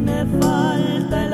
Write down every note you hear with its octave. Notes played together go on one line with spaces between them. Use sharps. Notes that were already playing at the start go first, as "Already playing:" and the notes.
Already playing: A2 E3 A3 C4
C3 F3 G#3 C#4 F4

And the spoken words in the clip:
me falta el